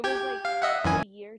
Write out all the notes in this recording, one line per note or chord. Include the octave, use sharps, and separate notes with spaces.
G4 G5 G#6
F5
D#5 E5 F#5
F#2 E3 G#5